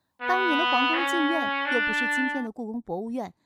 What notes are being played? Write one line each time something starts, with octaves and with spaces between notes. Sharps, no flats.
B3
C#4
D4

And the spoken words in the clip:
当年的皇宫禁苑又不是今天的故宫博物院。